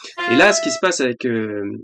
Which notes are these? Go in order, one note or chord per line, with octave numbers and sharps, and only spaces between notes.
F4
E5